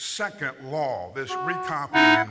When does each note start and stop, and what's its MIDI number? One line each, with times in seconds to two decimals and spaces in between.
1.29 1.70 66
1.94 2.14 63
1.94 2.22 64
1.94 2.22 78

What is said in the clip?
second law, this recopying and